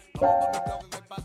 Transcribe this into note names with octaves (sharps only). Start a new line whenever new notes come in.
C#5 F5 G5 A5